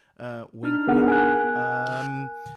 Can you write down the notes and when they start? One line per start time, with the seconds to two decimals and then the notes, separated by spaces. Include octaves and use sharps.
0.63 D4 D#4 F6
0.87 B3 D4 G#4 A#4 F#5
1.08 A#4 G#5 F#6 D7